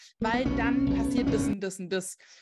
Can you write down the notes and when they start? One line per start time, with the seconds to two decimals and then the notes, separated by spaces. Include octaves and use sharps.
0.22 A#3
0.34 B3
0.45 B1 B2 C#4
0.87 B1 B2
1.17 B3
1.27 G#1 F#2 C#3 C#4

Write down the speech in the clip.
weil dann passiert das und das und das.